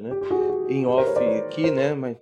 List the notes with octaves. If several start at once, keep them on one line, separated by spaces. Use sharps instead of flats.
G4
G4
F#4 G#4
G4
F#4
G4
A#4 C5
B4 C#5
C5 D5
B4 C#5
A#4 C5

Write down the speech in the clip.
né? Em off aqui, né? Mas